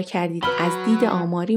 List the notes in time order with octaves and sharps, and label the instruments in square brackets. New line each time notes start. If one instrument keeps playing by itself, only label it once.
[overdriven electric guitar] F#3 [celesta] B4 F6 G7 [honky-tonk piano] B5